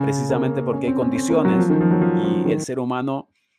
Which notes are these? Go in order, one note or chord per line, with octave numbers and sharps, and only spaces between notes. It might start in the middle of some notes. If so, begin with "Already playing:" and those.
Already playing: C#3
A#3
C#4
C4
C#4
C4
A#3
F#3
F3
D#3
F3
F#3
F3
F3
D#3